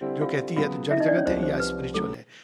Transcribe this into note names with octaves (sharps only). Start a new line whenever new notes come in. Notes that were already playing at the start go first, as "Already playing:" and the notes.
Already playing: D3 G3 C4 E4
F4 F5
C#3 F#3 B3 F4 F5
E4 E5
D#4 D#5
D4 D5
C#4 C#5
C2 C3 F3 C5
C5
B4
C#3 F#3 A3 A4